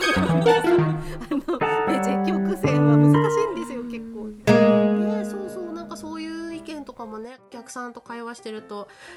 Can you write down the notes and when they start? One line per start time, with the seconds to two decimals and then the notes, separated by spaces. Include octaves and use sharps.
0.01 D#6 G6 G#6 C#7
0.16 F#2
0.29 E3
0.46 A#4 F#5 A5 F#6
0.64 E4 F4
0.78 D#3
1.61 D#4 A4 F#5 A5 A#5
1.87 G3 C#5 D5 F#5 E6
2.64 D3 D4
3.14 A#4 B5 C6
4.47 G#3 A#3